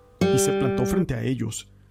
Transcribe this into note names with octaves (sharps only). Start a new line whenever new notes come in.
G3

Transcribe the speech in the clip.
y se plantó frente a ellos,